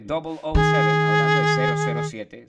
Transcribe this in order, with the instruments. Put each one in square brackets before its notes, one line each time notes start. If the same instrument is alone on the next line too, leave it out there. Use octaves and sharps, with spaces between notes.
[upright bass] D#3 [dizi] G#4